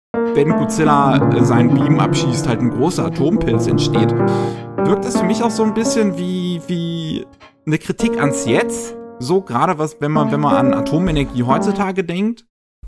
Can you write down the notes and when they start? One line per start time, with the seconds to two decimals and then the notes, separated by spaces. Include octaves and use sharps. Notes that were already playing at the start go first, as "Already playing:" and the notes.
0.14 A#3
0.50 A3
0.86 A3
1.03 D3
1.13 C#3
1.21 A#2
1.40 C#3
1.56 E3
1.65 D3
1.72 C#3
1.81 D3
1.93 E3
2.04 F3
2.17 E3
3.00 E3
3.18 F3
3.35 E3
3.53 A#2
3.71 D3
3.95 A#2
4.19 G3
4.78 G3
5.15 A3
5.85 C#4
8.00 A#3
8.23 C#4
8.47 A#3
10.15 A3
10.51 C#4
10.66 C#4
11.50 A3
11.58 G3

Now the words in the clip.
wenn Godzilla äh, seinen Beam abschießt, halt ein großer Atompilz entsteht, wirkt das für mich auch so ein bisschen wie, wie eine Kritik ans Jetzt. So, gerade was, wenn man, wenn man an Atomenergie heutzutage denkt.